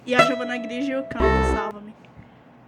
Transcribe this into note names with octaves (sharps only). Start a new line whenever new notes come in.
E5
C2 F4 G4 A4 E5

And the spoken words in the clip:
E a Giovanna Grigio canta Salva-me.